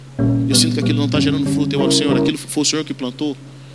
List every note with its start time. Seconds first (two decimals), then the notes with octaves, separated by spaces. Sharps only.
0.19 A#1 A#2 G3 A#3 C#4
0.51 A#2 G3 B3
0.82 A#2 G3 B3
1.14 F#2 D3 G3 C#4
1.46 F#2 D3 G3 C#4
1.77 C#3 G3 C#4 E4 A#4
2.08 C#3 G3 C#4 E4 A#4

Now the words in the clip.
Eu sinto que aquilo não está gerando fruto. Eu oro, Senhor, aquilo foi o Senhor que plantou.